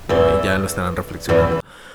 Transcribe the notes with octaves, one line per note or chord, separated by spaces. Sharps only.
E2 E3
E2 E3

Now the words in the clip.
Y ya lo estarán reflexionando.